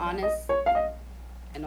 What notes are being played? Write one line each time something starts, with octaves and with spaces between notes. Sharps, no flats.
D#5
C#5
F5
D#5